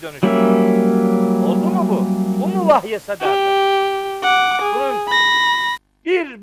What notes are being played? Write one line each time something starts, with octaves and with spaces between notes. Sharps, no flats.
F#3 G3 A#3 C#4 E5
G4
F#5 D6
G#4
B5 A#6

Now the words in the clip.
dönüştürdüler. Oldu mu bu? Bu mu vahye sadakat? Bunun bir